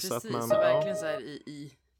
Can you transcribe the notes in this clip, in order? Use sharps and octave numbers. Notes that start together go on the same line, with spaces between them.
D#5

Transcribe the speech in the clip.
Precis, så att man, så verkligen så här i, i